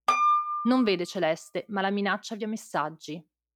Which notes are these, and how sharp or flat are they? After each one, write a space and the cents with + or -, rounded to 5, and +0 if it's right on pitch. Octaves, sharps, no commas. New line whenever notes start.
D6 +35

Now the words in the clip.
Non vede Celeste, ma la minaccia via messaggi.